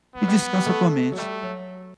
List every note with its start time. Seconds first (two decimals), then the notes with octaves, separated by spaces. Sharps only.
0.15 A3 B3
0.22 F#3
0.28 G3
0.41 F#3
0.54 G3
0.66 A3
1.12 F#3
1.17 G3 A3
1.43 F#3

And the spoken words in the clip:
e descanso à tua mente.